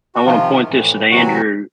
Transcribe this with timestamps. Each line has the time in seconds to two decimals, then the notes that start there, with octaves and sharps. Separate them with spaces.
0.15 F#4
0.25 C3 D#3 F3 F4
0.69 A2 E3
1.11 C3 E3 F#3 F#4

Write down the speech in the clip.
I want to point this at Andrew.